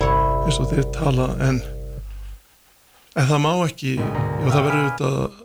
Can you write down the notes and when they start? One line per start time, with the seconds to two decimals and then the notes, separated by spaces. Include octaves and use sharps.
0.01 G1 C2 E4 C#5
3.97 A#1 A2 C#3 G#3 D#5
4.14 D2 G#2 B2 A#5
4.49 C#5 E5 F5 G5 D#6
4.69 G#5 B5 D6 D#6 F6 G6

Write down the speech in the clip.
eins og þeir tala en, en það má ekki já það verður þetta